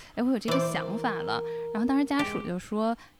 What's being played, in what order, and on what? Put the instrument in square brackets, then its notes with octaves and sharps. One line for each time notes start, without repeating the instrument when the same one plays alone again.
[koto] E3 D5 [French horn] C5
[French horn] A#4
[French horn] G#3 [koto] G4